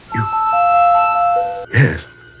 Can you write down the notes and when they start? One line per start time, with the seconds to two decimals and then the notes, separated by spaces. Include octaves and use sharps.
0.11 A5 E6
0.33 A5
0.53 F5
0.74 F5
0.94 A5
1.15 F5
1.36 B4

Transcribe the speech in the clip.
You. Yes.